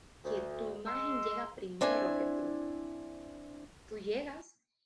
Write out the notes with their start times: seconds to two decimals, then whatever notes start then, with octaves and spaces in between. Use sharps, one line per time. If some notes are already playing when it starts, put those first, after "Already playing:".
0.24 D2
0.86 G#3 C6 E6
1.81 C4 D4 E4 G#5